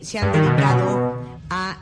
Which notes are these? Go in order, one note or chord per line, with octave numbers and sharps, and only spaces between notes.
G2
D#3
B2
C#3
B2